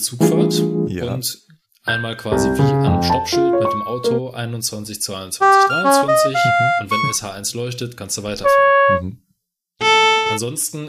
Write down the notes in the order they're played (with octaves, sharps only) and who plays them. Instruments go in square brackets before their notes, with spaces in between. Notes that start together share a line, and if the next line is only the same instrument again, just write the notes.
[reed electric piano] E3 G3 A3 D4 F4 G#4
[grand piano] G6
C2
C#3
F2
A5
F4
C#5
C#6
A#3
[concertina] G4
F6
C#4
D#5
F5
C#6
[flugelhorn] C#5
[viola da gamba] A4